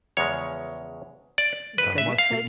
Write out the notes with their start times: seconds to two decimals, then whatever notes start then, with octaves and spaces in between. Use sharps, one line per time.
0.17 E2 C#3 F3 G#3 C#4 C#5
1.38 D5
1.78 B4
1.98 E5
2.18 F5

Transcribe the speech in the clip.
Alors, moi, c'est, Craig.